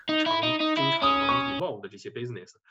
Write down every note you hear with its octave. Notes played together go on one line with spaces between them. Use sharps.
D#4
E4
D#4
D#4
E4
C#4 D#6
C#6